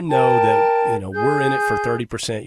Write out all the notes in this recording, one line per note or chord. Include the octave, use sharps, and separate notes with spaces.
A#4 G5 A5
G#4 G6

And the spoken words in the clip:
know that you know we're in it for 30%,